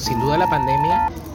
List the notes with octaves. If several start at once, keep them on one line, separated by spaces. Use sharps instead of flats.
A3 E4 A4 A5
A#5
A5
A#5
A5
A#5
A5
A#5
F5 A5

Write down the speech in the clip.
sin duda la pandemia